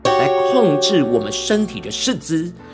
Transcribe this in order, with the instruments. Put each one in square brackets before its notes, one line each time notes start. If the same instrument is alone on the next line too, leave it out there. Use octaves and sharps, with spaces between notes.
[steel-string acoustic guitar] F#4 G4 C#5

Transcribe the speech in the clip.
来控制我们身体的四肢。